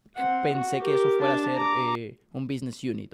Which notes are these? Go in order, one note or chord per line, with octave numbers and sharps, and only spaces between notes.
C4 F#5
F#4
G4 A#4
D4 A5
A#5 D6